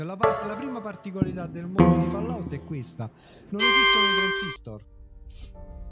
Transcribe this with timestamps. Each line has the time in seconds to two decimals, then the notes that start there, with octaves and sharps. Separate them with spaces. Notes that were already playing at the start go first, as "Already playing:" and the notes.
0.23 A4 C#5 D5 E5 F5
1.79 E2 F3
3.60 G4 C6